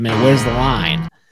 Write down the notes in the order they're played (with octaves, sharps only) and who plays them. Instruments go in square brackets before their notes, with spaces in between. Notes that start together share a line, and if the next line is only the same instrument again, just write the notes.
[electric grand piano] D2 G#2
[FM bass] E1
E3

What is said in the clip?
minute, where's the line?